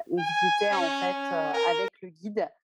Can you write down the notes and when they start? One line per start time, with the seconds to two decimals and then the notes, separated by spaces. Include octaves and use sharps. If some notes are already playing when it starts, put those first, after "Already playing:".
0.18 G#5
0.71 C#4
1.14 C#4
1.53 A#4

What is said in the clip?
On visitait en fait euh, avec le guide.